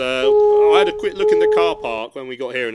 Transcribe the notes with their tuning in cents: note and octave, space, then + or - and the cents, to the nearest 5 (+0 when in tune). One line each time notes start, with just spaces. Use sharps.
G#4 +10
G#4 +45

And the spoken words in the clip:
Uh, I had a quick look in the car park when we got here, and